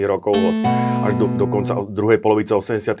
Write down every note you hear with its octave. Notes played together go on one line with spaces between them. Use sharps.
A3
B2 F#5